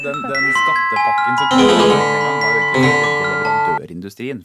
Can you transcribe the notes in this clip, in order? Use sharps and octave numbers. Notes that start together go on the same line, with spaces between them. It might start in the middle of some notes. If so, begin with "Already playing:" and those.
Already playing: E7
E6
B6
C6
G#6
G#5
F6
B5
C4
G#3 B3 D7
F3 A3
E3 G#3 D6
D3
B6
B5
B6
C6
C3
D3 B6
D6
F6
A5